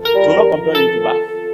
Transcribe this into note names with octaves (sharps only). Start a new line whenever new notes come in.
G3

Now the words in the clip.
do not compare you to bath.